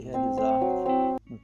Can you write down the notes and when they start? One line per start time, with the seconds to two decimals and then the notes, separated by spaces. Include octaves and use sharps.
0.14 C4
0.37 C4
0.61 F#3
0.86 C4